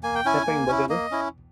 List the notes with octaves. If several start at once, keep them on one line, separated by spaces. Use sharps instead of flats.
A#3 G#5
G5
C#4 E4 G#5
A#3
C#4 E4
A#3 D#5
C#4 E4